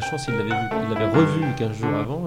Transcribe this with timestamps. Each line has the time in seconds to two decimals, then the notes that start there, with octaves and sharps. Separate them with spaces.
0.02 G5
0.28 A#4
0.51 F#5
0.71 A3
0.96 E4
1.14 G2
1.42 G5
1.83 D3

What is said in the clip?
chance, il l'avait vu, il l'avait revu 15 jours avant.